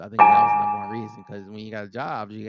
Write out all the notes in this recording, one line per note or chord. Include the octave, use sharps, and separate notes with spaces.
G#5 A#5 D6